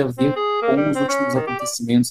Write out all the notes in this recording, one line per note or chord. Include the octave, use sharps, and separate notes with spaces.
C4
G#4
A#3
G3
C4
C#4
D#3
G4
D5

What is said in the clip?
a ver com os últimos acontecimentos